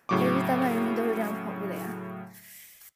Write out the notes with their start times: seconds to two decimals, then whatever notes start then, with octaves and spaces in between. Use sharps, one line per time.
0.09 A2 C#3 F#3 C#6 D6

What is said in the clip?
可是丹麦人民都是这样跑步的呀。